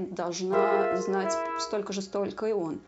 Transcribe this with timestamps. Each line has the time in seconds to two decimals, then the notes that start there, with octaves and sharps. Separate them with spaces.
0.52 F4 G#4 A#4 C5 E5
1.23 E4 E5